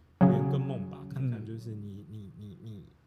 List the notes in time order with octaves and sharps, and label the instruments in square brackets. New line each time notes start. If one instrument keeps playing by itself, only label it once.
[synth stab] C#3 F#3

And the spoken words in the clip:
圆个梦吧，看看嗯就是你、你你你